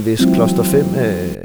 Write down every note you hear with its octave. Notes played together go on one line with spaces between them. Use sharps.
E3 F#3 G#3 C4 E4 F4